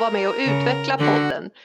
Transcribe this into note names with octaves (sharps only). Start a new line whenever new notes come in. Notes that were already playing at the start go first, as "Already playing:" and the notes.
Already playing: A#4
C#3
D3 F#4